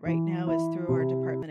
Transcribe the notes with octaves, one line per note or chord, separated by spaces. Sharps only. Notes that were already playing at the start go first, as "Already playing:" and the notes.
E3
E4
C3